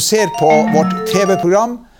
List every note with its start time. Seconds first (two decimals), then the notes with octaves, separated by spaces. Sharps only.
0.18 A#5
0.34 F5
0.50 A3
0.67 F#3
0.82 E6
0.97 A4
1.13 D6
1.26 F5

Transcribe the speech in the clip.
ser på vårt TV-program,